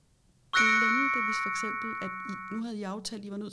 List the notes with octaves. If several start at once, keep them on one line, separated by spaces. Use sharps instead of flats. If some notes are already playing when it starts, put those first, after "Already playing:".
C#6 E6 F#6 A#6 C#7 D7